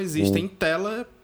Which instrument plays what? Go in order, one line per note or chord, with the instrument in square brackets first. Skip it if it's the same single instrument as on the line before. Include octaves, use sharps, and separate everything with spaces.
[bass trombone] G2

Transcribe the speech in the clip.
existem em tela